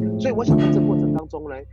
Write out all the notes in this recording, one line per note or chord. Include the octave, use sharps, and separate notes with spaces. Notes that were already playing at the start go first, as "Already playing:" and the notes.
Already playing: A2 F3 G#3
D3 F3 A3